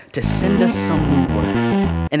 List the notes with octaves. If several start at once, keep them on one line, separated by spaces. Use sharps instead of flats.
G#1
E2
A#3
G2
A#1
F2
D#2
G2
A#2
G3
E2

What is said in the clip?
to send us some new work. And